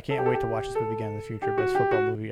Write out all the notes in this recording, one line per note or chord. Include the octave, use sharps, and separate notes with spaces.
A4
G4
A4
G4
A4
G4
F#4
G4
F#4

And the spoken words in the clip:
can't wait to watch this movie again in the future. Best football movie